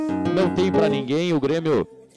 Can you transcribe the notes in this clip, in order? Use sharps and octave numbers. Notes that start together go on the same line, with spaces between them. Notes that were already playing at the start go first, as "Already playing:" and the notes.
Already playing: D#4
F#2
F3
F#2
F#2
G#3 D4
C4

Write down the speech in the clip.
não tem para ninguém. O Grêmio,